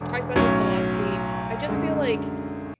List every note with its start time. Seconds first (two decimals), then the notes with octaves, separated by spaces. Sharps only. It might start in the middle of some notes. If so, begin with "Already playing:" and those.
Already playing: E1 E2 D3 G#3
0.36 B1 A2 F#3 C#4
1.68 F#2 D3 G#3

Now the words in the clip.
talked about his philosophy. I just feel like